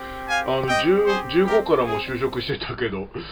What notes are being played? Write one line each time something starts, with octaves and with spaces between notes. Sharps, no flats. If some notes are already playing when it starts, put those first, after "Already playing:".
Already playing: C4 G4
F5 G#5
D#5 G5
G#4 C5
G4 A#4
G#4